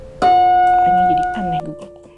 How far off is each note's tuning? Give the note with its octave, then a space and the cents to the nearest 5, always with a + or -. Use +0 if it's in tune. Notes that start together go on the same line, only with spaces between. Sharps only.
F#5 -30